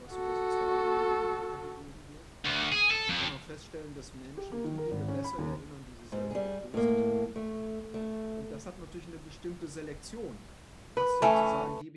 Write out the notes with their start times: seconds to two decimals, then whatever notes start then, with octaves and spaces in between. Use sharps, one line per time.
0.12 F#4 A4
2.45 D2
2.72 G#4
2.91 A4
3.09 F2
4.37 G4
4.52 A#3
4.64 D#3
4.78 A#4
4.91 G#1
5.08 C#4
5.24 B5
5.38 D#2
6.12 G#2
6.31 G3 G#4
6.74 A2 A#3
7.36 A3
7.94 A3
10.97 B4
11.22 E3 A3 C#4